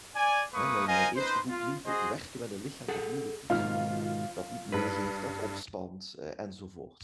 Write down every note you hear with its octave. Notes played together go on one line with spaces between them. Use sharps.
D5 G#5
A3 A#3 B4 C#6 D#6
A#4 C5 D#5 F5 G#5
D#4 B4 C5
F4
F#4 G#4 C5 D#5
G#4 A4 F#5
G#2 B2 D#3 F4 F6
G2 B4 B6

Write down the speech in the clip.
Mijn, mijn eerste boek noemt ook werken met een lichaam dat moeilijk doet. Dat niet meegeeft, dat opspant eh, enzovoort.